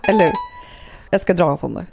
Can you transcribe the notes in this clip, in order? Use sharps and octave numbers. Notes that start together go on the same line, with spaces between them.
G#5
A5
E5
G#5
B5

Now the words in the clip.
Eller hur? Jag ska dra en sån nu.